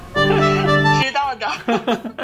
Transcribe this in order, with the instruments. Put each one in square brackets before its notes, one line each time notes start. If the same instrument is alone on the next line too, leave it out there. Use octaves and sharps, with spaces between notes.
[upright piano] D3 G3 [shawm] D5
[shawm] E5
[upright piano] D3 [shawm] D5
[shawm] A5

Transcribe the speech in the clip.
你知道的，